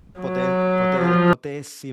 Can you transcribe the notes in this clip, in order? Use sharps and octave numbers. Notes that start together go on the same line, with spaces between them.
F#3
F3